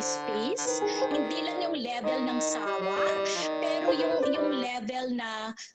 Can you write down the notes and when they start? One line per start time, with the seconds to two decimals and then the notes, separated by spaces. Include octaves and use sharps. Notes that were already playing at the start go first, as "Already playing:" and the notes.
Already playing: D3 C5
0.58 D3
0.65 D#3 B4
0.81 G#4
1.02 C5
1.11 D5
2.04 D#3 D#5
2.26 D#3
2.50 D#3
2.66 G3
2.81 G3
2.96 D5
3.06 D#5
3.16 D5
3.35 F3
3.42 D#3
3.88 C5
3.99 B4
4.11 B4
4.23 D5
4.33 G3 D5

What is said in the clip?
space. Hindi lang yung level ng sawa, pero yung, yung level na